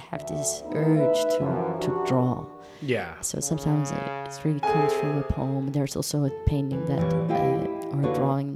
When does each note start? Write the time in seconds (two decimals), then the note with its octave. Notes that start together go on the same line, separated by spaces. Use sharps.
0.13 D2 E5
0.65 A3 B3 D#4 E4
0.95 B4 E5
1.39 F#2 E3 F3
1.78 D4 F#4 G4 A#4
3.41 C#3
4.63 C3 G#4 A4 G#5
6.28 A4
6.72 E3
6.98 A#2 E3 G3 C4 C#5
7.29 E4 G4 D#5 F5 G5
7.61 E4
8.03 D3 A#3 D4 F#4 B4 C#5